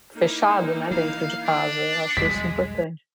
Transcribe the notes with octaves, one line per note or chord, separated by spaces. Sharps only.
A#3 D#4 E4
E3 F5
D4
B1 E2 G3 G#3 B6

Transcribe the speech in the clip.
fechado, né, dentro de casa. Eu acho isso importante.